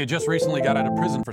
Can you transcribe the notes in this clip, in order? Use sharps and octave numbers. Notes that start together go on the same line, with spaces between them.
A4
B4
E3 C5
E5
A2
G5
E3
A5